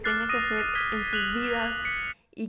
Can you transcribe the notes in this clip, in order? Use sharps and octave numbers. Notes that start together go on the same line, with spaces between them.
D6 F6 F#6 A6 C7
D#6 A#6 D#7
F6 G#6 A#6 B6 G7
F#6 F7 F#7
B6 C#7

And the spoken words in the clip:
tenga que hacer en sus vidas y